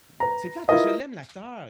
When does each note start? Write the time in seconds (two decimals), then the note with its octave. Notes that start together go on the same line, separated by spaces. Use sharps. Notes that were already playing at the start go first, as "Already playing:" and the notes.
0.20 B4 A#5
0.68 E4 F4 A#4 B4 D#5 E5